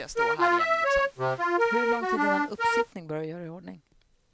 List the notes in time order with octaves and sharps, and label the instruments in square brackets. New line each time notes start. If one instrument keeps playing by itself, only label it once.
[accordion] A#4
F4
E5
C#5
C3
F4
A#4
F#4
D4
A#4